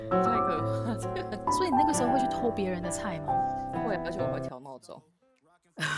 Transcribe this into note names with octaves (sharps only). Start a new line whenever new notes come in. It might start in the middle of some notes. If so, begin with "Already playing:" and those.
Already playing: A2
F#3 C4 F#4 E6
E6
D6
A2
F#3 C4 F#4
G2 B5
G5
A5
E3 G3 D4
G5
G2
E3 G3 D4
C3 G5
E3 B3
C3